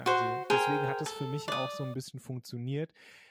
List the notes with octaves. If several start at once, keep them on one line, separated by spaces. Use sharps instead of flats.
F#4 C5
G#4 A#4 C5 G5
A4
D5 D#6